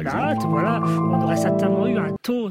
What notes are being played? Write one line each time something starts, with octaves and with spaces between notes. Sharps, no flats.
A2 G5
C6
E3
C6
E3 D6
E3 D6
C6
A2
G5
E3 E5
D5
G3 E5
G3
G3